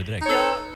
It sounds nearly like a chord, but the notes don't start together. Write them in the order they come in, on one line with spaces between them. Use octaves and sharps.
D#4 C#5 A4 B4